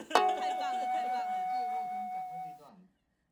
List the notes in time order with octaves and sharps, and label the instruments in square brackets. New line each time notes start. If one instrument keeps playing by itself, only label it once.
[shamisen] G#3 F#4 [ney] F#5